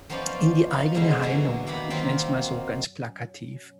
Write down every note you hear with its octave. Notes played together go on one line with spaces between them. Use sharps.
F3 B3 C#4 D#4 C5 D5
F3 D#4
B2 D3 F#3 G#3 B3
D3 E3 F#3
D#3 A#3 F#5 B5
D#3 F#3 A#3 C4 F4